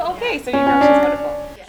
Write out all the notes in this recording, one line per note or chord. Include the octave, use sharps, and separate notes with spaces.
C#4
C#4
D4